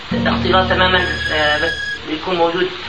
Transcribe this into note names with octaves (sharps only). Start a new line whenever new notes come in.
D#1 F#3 A#3
G#6